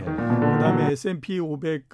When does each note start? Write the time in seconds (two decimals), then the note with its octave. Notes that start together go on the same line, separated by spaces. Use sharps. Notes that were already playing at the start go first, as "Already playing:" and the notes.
0.07 D#3
0.18 A#2
0.30 B2
0.42 D3
0.53 D#3
0.65 F#3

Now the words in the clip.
예. 그다음에 S&P 500